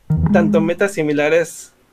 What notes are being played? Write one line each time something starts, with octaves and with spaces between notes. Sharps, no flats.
D#3
E2
E3
G#3